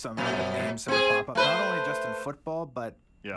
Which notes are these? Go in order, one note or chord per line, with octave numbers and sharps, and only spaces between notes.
F#2 B2
C4 G#4
A3 B4 C5